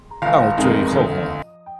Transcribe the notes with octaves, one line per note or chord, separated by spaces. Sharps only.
G1 F5
F2 D#3 G#3
D2